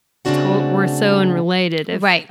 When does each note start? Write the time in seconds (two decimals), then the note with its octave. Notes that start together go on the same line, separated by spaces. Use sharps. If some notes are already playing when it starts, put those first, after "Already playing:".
0.25 C#3 A3 C4 D4 F#4 F#5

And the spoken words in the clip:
to- were so unrelated. If, Right.